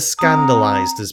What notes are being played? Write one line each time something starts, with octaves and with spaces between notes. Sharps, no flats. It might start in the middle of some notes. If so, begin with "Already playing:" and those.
C4 A#5 D#6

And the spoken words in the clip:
scandalised as